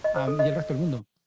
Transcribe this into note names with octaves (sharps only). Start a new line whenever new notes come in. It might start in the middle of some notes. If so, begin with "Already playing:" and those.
D#5
C5
A4
D#5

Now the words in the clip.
y el resto del mundo.